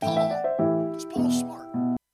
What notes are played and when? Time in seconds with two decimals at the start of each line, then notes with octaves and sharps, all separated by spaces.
0.02 A2 E3 E5 G5
0.16 E5 G5
0.30 D5 F#5
0.44 C5 E5
0.59 A2 E3 E4 G4
1.15 E2 B2
1.74 B2